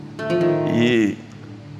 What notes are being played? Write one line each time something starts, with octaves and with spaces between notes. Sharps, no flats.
A3
F3
D#3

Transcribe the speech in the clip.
E